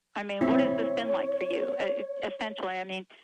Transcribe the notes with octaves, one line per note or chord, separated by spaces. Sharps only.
C4 E4 C#5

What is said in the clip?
I mean, what has this been like for you? Uh, essentially, I mean,